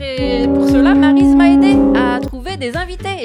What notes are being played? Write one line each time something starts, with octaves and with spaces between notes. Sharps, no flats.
G2 G3 C#4
G#2 G3